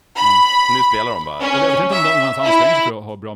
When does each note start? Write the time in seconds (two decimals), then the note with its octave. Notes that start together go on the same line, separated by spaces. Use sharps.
0.17 B5
1.42 C#4
1.91 E5
2.45 E4